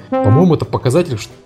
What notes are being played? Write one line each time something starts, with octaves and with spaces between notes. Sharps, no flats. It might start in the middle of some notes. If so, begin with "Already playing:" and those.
C4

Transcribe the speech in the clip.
По-моему, это показатель